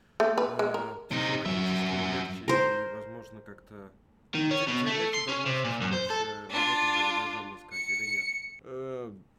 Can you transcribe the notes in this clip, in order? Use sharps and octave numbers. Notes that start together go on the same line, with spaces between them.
A3
B4
G#3
A#4
C3 D#4
F#2 F#3 E5
A#4 C5
D#3
C#4
B2
A3
C6
C#4
C3
A#2
F#2
C5
A4
D4 F4
C#7